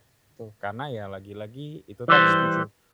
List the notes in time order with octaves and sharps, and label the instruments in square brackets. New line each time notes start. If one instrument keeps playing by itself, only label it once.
[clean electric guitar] E3 G3 C5